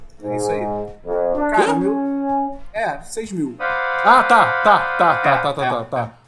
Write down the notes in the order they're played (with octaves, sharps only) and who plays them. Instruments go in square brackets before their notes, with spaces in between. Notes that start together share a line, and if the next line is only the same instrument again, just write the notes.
[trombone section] G#2
F2
D4
C#4
[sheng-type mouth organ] C5 D5 F5 F#5 B5 D#6